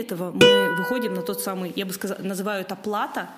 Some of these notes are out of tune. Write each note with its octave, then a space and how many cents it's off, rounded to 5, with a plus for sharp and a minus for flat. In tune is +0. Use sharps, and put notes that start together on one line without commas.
B4 -10